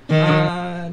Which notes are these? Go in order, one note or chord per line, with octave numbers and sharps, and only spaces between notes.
D#3